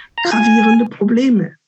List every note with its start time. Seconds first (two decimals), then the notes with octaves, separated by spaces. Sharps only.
0.18 A#5
0.25 F4
0.32 G#5